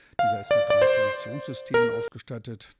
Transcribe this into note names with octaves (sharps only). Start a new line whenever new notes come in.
F5
D5
D5
C5
A#4